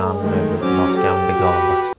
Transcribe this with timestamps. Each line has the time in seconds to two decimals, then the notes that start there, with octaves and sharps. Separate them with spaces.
0.19 D#3 G#3 A3
0.62 F#3 C4 C#4 D6
0.96 G4 A4
1.35 F#4 B4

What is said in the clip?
han, varför ska han begravas